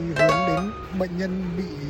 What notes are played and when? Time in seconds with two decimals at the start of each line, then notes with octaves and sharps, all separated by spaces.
0.16 C5 E5
0.29 C#5 F5
0.57 D#6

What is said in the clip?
hướng đến bệnh nhân bị